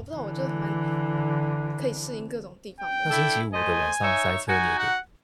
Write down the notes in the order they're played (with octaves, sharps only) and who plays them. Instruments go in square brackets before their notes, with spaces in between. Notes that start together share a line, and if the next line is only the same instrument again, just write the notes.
[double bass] D3 E3
[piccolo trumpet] G5
[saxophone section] D4 E4 A4
[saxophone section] A3 C5 D#5 [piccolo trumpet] G#5
[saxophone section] D#4 C#5 E5
[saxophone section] D#4 F#4 [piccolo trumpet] G#5
[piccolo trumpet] F#5